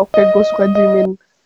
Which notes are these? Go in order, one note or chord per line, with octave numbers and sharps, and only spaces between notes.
D#5
D#5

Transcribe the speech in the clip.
Oke, gue suka Jimin.